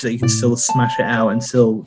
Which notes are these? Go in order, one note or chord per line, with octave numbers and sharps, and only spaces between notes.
A2 D5
A5
C#5